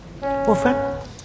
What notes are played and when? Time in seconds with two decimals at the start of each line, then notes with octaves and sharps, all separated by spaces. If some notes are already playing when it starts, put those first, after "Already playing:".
0.22 C#4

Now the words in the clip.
Ordføreren?